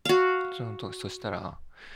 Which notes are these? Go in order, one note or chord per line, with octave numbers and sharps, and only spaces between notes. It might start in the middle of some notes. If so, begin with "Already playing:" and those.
F#4 F5